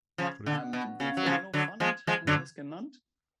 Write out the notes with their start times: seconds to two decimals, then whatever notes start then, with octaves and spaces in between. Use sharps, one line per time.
0.18 C#3 F3
0.46 D3
0.73 B2
1.00 C#3
1.17 F#3
1.26 C#3 F3
1.53 D3 F#3
1.80 F3 G#3
2.07 F3 G#3
2.27 D3 F#3